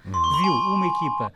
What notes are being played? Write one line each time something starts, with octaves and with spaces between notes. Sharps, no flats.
C6
C#6
B5
G#5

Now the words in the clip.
uhum. viu uma equipa